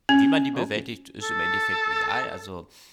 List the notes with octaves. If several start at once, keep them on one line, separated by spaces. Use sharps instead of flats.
C#4
A4